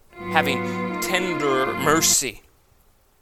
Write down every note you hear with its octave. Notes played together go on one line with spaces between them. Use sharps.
G#2 F#3 B3 F4
B2 A#3 D#4
G#2 F#3 A#3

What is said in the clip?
having tender mercy.